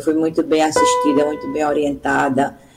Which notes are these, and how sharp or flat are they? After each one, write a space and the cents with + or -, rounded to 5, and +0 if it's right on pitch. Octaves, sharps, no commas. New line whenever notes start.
B4 +10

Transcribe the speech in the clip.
fui muito bem assistida, muito bem orientada.